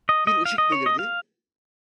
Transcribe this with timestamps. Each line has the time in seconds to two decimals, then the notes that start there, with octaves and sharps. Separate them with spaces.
0.09 D#5
0.27 D#5
0.45 F5
0.58 D#5
0.72 C#5
0.86 D#5
0.99 F5